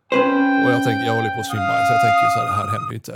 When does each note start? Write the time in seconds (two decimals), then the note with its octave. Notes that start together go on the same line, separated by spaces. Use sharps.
0.12 C#4 B4 C5 G5
1.50 F5 D#6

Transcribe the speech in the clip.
Och jag, tänker, jag håller på att svimma, alltså jag tänker så här, det här händer ju inte.